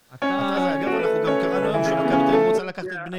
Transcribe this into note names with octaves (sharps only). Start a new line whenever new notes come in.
C#4 C#5
C#4 C#5
F#4
A3 A4
B4
A3 A4
C#4 C#5
B4
A3 A4
E3 E4
C#3 C#4
C#4
B3
C#3 C#4
A3 A4